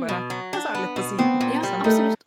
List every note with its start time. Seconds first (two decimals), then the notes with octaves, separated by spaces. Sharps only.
0.09 B2
0.30 F#3
0.53 D4
0.75 B3
0.96 B2
1.19 B3 C4
1.41 A#2
1.63 G3
1.84 A3 D#4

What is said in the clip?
bare Ja, så er det litt på siden, Ja, liksom. absolutt.